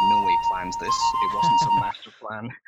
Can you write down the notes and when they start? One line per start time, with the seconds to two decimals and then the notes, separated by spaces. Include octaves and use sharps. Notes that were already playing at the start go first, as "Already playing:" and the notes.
Already playing: A#5
0.88 C6
1.00 A#5
1.13 C6
1.37 A#5
1.69 A#5